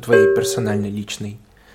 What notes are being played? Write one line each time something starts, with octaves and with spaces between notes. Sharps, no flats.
G4 A#4 C#5